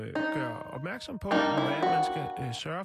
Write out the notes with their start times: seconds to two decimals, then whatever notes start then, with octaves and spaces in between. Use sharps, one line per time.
0.15 D#4
1.31 G3 A#3 D4 D#4
1.57 E4
1.82 F#4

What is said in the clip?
øh, gøre opmærksom på, hvad man skal øh, sørge